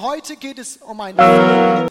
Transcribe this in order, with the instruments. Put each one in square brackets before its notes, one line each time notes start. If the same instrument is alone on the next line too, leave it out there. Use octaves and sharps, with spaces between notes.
[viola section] E3 B3 A#4 [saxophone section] F#3 [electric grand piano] F5 E6